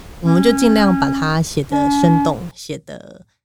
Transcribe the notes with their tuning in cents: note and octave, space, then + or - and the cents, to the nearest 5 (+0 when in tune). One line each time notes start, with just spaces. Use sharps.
C#4 -20
C#4 +45